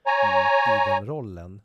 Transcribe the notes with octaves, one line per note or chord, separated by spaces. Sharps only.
C#5 G#5 A#5